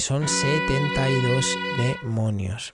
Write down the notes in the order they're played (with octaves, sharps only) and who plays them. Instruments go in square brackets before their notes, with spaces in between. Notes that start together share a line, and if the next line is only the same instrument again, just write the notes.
[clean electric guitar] F#2 [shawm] B4